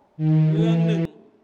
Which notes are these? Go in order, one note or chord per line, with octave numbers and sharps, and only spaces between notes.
D#3
E3